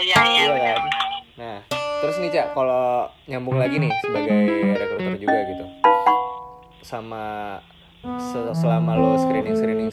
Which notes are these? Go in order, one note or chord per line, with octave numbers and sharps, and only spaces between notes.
A#3 G5
D4
C3
C#4
D#3
G5
G#4
D4
G#3
E4
G3
A#4
F#3
C#4 D#5
B4 F5 A5 B5
F#5 B5 C#6
B3
E3
C4
A3